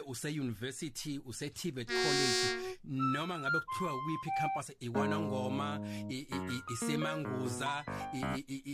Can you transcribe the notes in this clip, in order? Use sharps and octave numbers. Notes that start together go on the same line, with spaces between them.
A#3 F#4
E6
F6
C6
G5
G#2 C5
F#2
F6
D#6
A#3
C#5
G#2
B2
B5
G1
G5
C2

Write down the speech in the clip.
use university use TVET college noma ngabe kuthiwa kuyiphi campus iwanongoma i- i- i- isemanguza